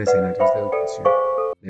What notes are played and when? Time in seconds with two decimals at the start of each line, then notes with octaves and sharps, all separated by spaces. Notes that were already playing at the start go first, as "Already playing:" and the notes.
0.07 B4 D5 F#5
0.39 C5 E5 G5 B5
0.72 A4 D5 G5
1.05 G#4 C5 F5 G#5 C#6
1.38 A4